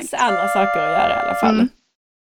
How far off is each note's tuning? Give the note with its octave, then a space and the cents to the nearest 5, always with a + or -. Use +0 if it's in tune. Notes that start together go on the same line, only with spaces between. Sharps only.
D5 +0 F5 +0